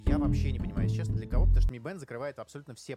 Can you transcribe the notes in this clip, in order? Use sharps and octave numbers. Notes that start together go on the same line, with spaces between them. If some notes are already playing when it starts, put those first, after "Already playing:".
D4
E1
F3
A2
A2
F1